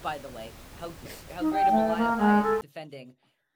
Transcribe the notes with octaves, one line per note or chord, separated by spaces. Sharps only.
D#4
G5
A3
A#3
G#3
A4